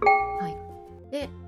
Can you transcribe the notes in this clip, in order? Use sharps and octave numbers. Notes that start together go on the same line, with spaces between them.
G#4 G5